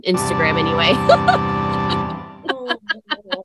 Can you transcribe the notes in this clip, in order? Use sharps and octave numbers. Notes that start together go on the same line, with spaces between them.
E2 G2 C3 D5 A5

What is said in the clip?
instagram anyway. Oh